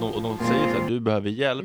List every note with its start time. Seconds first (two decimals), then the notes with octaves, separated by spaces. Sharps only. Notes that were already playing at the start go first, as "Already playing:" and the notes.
Already playing: F3
0.40 A#2 D#3 G#3 C4 F4